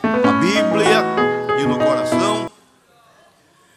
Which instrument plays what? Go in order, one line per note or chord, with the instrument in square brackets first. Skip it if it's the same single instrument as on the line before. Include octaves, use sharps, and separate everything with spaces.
[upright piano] A3
B3
A2 C#4
D#4
E3
F#4
B2 G#4
G#4
B2
D#4
B2 E4